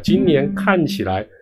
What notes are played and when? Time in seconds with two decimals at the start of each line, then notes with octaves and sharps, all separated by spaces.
0.08 G#3
0.16 C4
0.25 G3